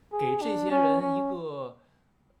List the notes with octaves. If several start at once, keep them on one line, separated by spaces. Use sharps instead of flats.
G#4
D4
C#4
C#4